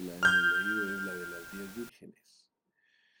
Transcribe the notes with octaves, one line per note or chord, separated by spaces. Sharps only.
F6 G6